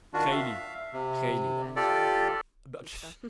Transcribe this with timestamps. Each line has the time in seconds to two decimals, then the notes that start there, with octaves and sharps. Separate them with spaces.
0.14 D#3 D4 F4 F#4
0.31 E5 F5
0.93 C3
1.76 F4 G4 A4 D5